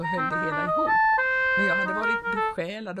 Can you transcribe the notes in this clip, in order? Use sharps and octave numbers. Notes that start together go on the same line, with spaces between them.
A#5
C4
D#4
D4
D#5
A5
C5
D#4
A#4
A#4
A4